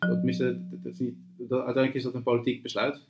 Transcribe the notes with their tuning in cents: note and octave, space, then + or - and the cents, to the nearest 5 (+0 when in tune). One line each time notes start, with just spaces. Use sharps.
F#3 -40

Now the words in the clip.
Tenminste, dat is niet, dat, uiteindelijk is dat een politiek besluit.